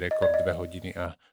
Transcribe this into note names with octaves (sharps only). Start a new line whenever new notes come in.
D#5
D5
D#5